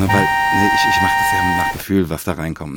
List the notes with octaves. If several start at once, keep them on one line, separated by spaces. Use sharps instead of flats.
G5 A#5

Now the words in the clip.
Ne, weil ne, ich, ich mache das ja nach Gefühl, was da reinkommt.